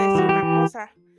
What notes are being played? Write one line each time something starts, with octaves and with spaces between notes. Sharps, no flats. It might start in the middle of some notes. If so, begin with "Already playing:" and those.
Already playing: G3 G4
E3 F#4
G4
E3